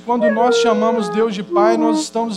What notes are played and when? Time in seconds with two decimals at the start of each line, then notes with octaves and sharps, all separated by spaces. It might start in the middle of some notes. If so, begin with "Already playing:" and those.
0.20 D#5
0.29 C#5
0.37 B4
0.47 A#4
0.72 B4
0.98 G#4
1.49 F4
1.75 D#4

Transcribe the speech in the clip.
quando nós chamamos Deus de Pai, nós estamos